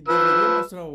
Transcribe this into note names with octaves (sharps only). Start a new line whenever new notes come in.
F3 B4 E6